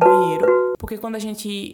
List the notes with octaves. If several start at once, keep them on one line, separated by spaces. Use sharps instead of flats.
F#4 B4 A5
F#4 B4